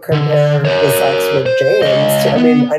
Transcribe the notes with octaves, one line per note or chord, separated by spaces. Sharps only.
D3
A#4 C#5
C5
C#2 D#5
B3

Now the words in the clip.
compare the sex with James to I mean, I